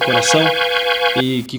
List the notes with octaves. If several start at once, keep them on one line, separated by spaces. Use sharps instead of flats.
B4 F5 G#5 C#6 G6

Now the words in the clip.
coração e que